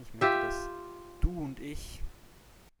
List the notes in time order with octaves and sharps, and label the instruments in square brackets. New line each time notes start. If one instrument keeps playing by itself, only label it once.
[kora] F4 G4 E5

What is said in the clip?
Ich möchte, dass du und ich